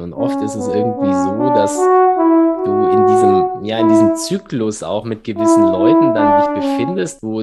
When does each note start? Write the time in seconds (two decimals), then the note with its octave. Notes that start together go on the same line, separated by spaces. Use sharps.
0.18 C#4
0.57 B3
0.97 C#4
1.38 D4
1.77 F#4
2.18 E4
2.57 F#4
3.77 E4
5.37 E4
5.77 E4
6.17 D4
6.57 C#4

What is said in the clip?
Und oft ist es irgendwie so, dass du in diesem, ja, in diesem Zyklus auch mit gewissen Leuten dann dich befindest, wo